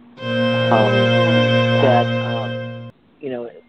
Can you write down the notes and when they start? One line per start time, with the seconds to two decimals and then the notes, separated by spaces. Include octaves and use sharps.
0.20 A#2 C5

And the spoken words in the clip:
Oh. wow. That um, you know